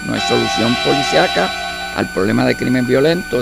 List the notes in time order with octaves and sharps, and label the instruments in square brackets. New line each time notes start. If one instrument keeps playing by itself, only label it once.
[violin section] F#4 E5 F5 G5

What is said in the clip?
No hay solución policíaca al problema de crimen violento.